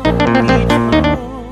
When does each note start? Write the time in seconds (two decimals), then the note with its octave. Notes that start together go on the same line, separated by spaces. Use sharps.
0.05 A#1 D#4
0.20 D4
0.27 A#2
0.35 C4
0.48 A#1 C4
0.70 A#2 D4
0.92 D#2 D#4
1.04 D4